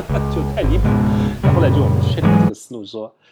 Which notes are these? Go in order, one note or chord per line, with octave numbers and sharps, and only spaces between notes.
C#2
G#1
C#2 G#2 B2
F#2 A#2 C#3 G3
G#2 E3 F#3 G#3